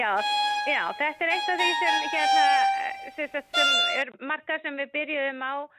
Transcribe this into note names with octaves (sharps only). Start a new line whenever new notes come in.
G#5
G#5
A#5
G#5
G5
F5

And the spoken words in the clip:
Já, já þetta er eitt af því sem, hérna, sem, sem er margar sem við byrjuðum á